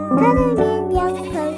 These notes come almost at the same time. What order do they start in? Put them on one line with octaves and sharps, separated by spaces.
C4 E3 C#4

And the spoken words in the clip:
他的绵羊朋